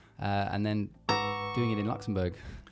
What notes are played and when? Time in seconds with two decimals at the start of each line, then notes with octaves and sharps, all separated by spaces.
1.09 G#2 B4 F#5 A#5 C#6 D6 E6 E7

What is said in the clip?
uh, and then doing it in Luxembourg.